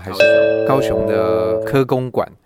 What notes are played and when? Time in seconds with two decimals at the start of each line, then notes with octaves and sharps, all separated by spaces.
0.20 A2 D5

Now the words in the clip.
还是高雄？高雄的科工馆。